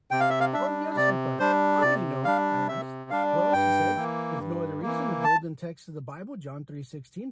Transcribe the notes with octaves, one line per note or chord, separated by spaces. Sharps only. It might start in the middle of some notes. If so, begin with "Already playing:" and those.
C3 G5
F5
E5
F5
G3 D4 E5
C3 D5
G3 D4 C5
C3 D5
G3 D4 F5
C3 E5
G3 D4 F5
G2 G5
E3 A#3
G2
E3 A#3
A5